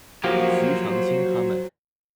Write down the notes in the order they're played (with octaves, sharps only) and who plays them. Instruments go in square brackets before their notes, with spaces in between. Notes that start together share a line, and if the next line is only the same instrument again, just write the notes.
[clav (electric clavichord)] F3 A#3 G4 [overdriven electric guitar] F#3 [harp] F#4 [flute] C5